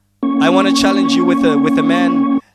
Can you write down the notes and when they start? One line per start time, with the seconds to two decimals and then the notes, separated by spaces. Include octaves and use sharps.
0.23 A#3 C#4 C#6